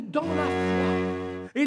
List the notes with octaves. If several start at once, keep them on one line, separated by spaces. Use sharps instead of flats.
F#2 F#3